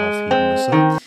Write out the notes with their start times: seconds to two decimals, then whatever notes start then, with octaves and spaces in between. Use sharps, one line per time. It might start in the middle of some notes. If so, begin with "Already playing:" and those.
Already playing: G#3
0.31 C4
0.72 D#3